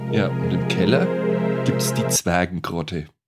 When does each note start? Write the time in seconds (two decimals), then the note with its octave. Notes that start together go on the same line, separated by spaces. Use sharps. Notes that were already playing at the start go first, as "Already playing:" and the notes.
Already playing: C3 F3 G#3 A#4
0.22 G#4
0.55 A#4
0.88 C5
1.21 E5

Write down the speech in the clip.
Ja, und im Keller gibt es die Zwergengrotte.